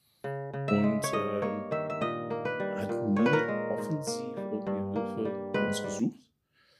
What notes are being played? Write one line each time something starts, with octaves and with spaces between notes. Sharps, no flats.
C#3
C#3
E5
G#3
C#5
G2 D#5
A#3 C#5
D#3 E5
E5
A#2 D#5
A#3
B4
G3
A#2
A#2 C#5
B4
A#4
G#3
G#2
A#3
G3
G2
A#3
G3
G#2 B4
G3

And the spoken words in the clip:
und äh, hat nie offensiv irgendwie Hilfe bei uns gesucht.